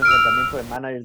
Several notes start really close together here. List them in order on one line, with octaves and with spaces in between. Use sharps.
F6 D7 E6 F7